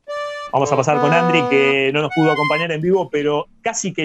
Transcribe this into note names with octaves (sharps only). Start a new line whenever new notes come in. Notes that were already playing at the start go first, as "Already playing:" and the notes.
D5
D3
B3
F#5
C6